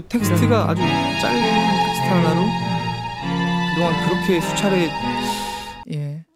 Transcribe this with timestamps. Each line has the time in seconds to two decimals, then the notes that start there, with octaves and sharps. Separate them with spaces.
0.18 G#2 D#3 G#3
0.79 C#3 E3 G3 B3 G#5 A#5
1.39 C3 F3 A3 C4
1.98 C3 F3 A3 G#5 A#5
2.60 A#2 G3 A#3
3.19 C#3 F3 A#3 A5 B5
3.80 F2 D3 G3 A#3
4.40 C3 D#3 G3 C4 G#5 A#5
5.00 B2 G#3 B3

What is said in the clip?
텍스트가 아주 짧은 텍스트 하나로 네. 그동안 그렇게 수차례 예.